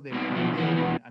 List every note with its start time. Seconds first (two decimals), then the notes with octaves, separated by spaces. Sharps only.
0.12 C2 B2
0.31 B1 F3
0.59 E3 B3
0.77 E2 B2